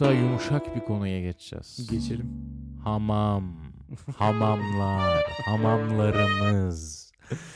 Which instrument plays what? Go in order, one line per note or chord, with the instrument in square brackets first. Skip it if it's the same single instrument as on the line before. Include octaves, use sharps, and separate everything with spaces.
[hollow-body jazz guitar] D4 E4 F4 G4 A4 B4
[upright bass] C#2 A#3
[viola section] G#4
A#5
D5
A#5
D3
D#5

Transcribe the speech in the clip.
daha yumuşak bir konuya geçeceğiz. Geçelim. Hamam, hamamlar, hamamlarımız.